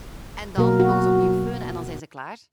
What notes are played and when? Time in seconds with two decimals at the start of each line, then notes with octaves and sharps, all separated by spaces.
0.58 B2 F#3 A#3 A#4
0.80 F#4